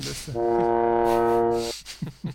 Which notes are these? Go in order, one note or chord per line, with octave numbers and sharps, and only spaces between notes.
A#2